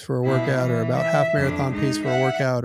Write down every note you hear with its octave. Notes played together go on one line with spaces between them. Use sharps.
B2 E4
E3
E5
F2 D4
G#3 D#4
E5 F#5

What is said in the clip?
for a workout or about half marathon pace for a workout.